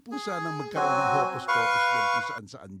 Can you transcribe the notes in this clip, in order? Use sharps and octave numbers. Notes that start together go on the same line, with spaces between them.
G#4
F#3 C4 F#4 G#5
B4 F5 C#6